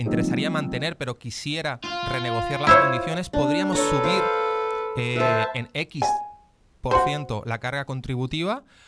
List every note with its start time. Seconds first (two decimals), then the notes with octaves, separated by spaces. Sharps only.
0.05 D#3 F3 F#3 G#3 A#3 C4
1.84 F4
2.67 E4 C5 C#5
3.33 D4
3.73 A4 B4 C#5 A#5
4.04 C5 F5
5.16 B4 C5 E5 A5
6.02 G#5
6.91 F#4 C5